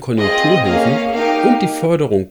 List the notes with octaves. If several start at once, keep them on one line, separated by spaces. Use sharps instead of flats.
C4 F4 G#4 D#5
A#3 C#4 G#4 F5
A#3 D#4 G4 F5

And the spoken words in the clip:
Konjunkturhilfen und die Förderung